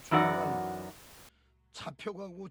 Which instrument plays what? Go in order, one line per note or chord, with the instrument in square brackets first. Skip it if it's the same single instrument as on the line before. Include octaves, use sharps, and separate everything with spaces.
[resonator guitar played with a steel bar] F#2 E3 D#4 F#4 D5 F#5